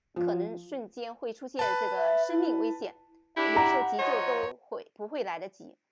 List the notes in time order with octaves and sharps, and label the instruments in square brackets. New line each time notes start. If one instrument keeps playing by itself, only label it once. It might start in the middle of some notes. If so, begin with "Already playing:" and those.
[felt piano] F3
[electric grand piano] B4 A5
[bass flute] E5
E4
[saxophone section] D4 G4 [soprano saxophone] E4
[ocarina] F#5 [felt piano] A#5
[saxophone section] F3 F#4 D#5 [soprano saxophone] C#5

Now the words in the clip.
可能瞬间会出现这个生命危险，有时候急救都会不会来得及。